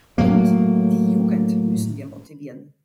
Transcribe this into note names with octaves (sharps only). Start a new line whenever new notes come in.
A2 F#3 A#3